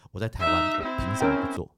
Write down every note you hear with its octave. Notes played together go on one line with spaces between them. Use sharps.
D#4 E5
C4 E4
C#4 A#4 G5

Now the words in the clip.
我在台湾，我凭什么不做？